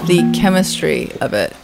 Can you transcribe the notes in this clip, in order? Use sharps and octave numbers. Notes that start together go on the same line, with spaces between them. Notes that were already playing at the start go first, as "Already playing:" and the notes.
E3
F4
A#3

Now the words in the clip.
the chemistry of it.